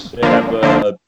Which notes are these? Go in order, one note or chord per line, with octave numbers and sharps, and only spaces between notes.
D3 F3 A#3 D4
D3 F3 A#3 D4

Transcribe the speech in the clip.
they have a